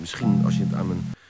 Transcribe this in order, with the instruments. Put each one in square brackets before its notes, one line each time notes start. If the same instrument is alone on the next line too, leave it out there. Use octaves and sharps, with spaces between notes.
[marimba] C3 F3 G#3